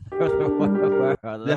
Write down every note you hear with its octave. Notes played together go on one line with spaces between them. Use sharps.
G4
A#4
D4
G3
G4
A#4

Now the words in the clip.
or Where are They they?